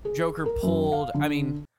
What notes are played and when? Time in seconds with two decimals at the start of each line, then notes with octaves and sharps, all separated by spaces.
0.05 G#4
0.46 A#4
0.63 F#2
0.92 F5
1.14 D3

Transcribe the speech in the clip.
Joker pulled? I mean,